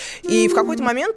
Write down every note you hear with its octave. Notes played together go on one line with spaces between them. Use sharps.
F4
G4
A#3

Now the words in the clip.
и в какой-то момент